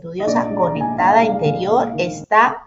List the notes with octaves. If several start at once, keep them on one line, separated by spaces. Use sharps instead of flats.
D#5
A#1 D5
G#3
A#5
A#1
G#5
A#1 F5
G#3
G#3
A#1
D#3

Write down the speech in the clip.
tu diosa conectada interior está,